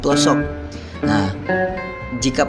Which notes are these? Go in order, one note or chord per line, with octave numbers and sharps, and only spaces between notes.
D3
D3
F#3